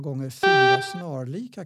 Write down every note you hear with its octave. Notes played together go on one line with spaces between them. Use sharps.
G4